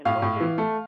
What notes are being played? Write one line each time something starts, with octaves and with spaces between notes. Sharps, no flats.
A2 F5
A2
E3
A3